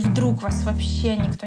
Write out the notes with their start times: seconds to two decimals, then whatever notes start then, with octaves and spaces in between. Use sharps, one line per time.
0.04 A#2 C#3 E3 F#3
0.48 D#2 G3 A3 A#3
1.19 D#1 C#2 A2 E3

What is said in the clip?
вдруг вас вообще никто